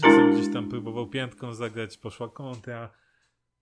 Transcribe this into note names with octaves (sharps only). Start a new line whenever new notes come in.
G#3 D4 E4 F#4 A#4 A#5